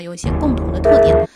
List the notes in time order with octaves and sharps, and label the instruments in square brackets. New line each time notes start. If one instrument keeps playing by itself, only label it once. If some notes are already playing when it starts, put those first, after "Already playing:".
[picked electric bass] F#1 D#2
[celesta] G#4 A#4 E5
[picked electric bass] D#2 F3